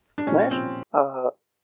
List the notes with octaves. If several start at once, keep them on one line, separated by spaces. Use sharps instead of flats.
D4
A#2 C#4
F3 C4